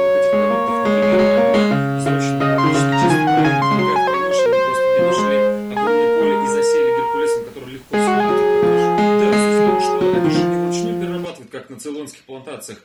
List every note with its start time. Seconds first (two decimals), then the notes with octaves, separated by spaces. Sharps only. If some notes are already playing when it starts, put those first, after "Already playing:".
Already playing: F#3 C#5
0.33 G#3
0.50 A#3
0.68 A#3
0.85 G#3
1.02 G#3
1.12 F#3
1.19 G#3
1.37 A#3
1.54 G#3
1.71 C#3
2.06 C#3
2.40 C#3 D#5
2.58 C6
2.63 D#3
2.75 C#3
2.92 A#5
3.02 F3
3.09 D#3 G#5
3.27 F#5
3.37 D#3
3.44 C#3 G#5
3.62 C6
3.71 G#3
3.78 F#3 C6
3.96 G#5
4.07 C5
4.14 C#5
4.31 C#5
4.39 C5
4.46 A#4
4.53 C5
4.99 F3
5.08 F#3
5.18 G#3
5.76 G#4
5.86 A#3 A#4
6.21 G#3
7.93 G#3 G#4
8.07 F#4
8.20 G#4
8.29 F#3
8.62 F3
8.98 G#3
9.32 G#3
9.67 F#3
10.01 F#3
10.13 F3
10.24 D#3
10.34 F3